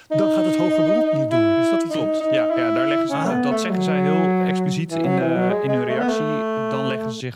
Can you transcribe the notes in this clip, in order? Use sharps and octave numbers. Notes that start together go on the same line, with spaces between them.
D#4
E4
D#4
D#4
E4
C#4
A3
B3
A3
F#3
E3
F#3
E3
F#3
G#3
G#3
A3
B3
A3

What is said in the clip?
dan gaat het hoger beroep niet door. Is dat wat Klopt, je zegt? Ja, ja daar leggen ze, dat, dat, zeggen zij heel expliciet in, uh, in hun reactie. Dan leggen ze zich